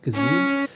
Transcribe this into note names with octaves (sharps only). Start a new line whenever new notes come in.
C#4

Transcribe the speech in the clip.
gesehen,